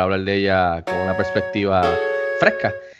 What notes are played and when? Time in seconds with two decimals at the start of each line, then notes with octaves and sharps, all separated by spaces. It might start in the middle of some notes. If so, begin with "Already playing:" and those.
0.87 F#3 C#5
1.83 F#4 G#4 A4 C#5